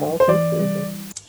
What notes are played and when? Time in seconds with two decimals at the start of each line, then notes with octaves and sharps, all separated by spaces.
0.20 C5
0.28 E3 D5
0.59 G3